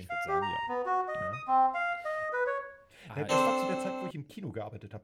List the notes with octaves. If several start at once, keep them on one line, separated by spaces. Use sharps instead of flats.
F5
G4
A#5
B3
F#4
D#5
D#6
C4
F5
D#5
B4
C#5
C4 D4 A4 C5